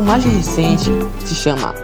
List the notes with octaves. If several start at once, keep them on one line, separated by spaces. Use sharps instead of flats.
G2 B2 G#3 B3 C4
A2 D#3 F3 G5
F3 D4 E4 F#4 A4
C3 G3 G#3 A#3 A#4 F#5
G3 A#3 C4 F4 A4
G3 D4